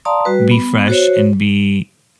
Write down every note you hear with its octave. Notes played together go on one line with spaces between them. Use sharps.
D5 F5 A5 A#5 C6 D#6
G3 F#4 B4
B3
F#4 C5 C#5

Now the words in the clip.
be fresh and be.